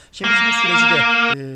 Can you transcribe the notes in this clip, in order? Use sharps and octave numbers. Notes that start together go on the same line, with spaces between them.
A#3